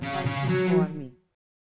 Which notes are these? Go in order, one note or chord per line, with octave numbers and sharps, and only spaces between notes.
C#3
C#3
F#3